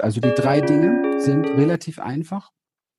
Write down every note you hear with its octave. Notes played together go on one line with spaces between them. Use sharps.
G#4 D5
C#4
F4
C#4
G#4
C#4
A4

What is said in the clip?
Also die drei Dinge sind relativ einfach